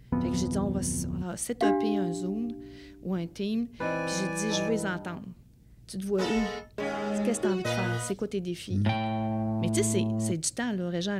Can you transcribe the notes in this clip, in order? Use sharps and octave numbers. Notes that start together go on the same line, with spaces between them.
D1 F2 B3
D4 G4 F5
E3 C4 D#4 B4 D5 E5 G#5
G2 D#4 A4
G#3 A#3 A4
D#2 G#3 C#4
F#4
A#2 A#3 B4 D#5
A2 G5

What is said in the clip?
Fait que j'ai dit, on va, va un Zoom ou un Team. Puis j'ai dit, je veux les entendre. Tu te vois où? Qu'est-ce que tu as envie de faire? C'est quoi tes défis? Mais tu sais, c'est- du temps, là, Régent.